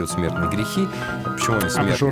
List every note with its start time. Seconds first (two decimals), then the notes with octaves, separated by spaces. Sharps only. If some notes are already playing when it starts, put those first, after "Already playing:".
Already playing: D#6
0.10 F2
0.26 C3
0.36 F6
0.43 G#3 D#6
0.59 G#3
0.75 C2
0.92 B2
1.02 G6
1.08 C2 F6
1.25 C2 D#6
1.41 B2 D6
1.52 F6
1.58 B3
1.63 G6
1.74 B2